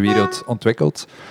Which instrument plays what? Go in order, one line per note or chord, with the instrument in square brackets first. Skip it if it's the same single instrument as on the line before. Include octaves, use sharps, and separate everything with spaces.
[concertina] F#4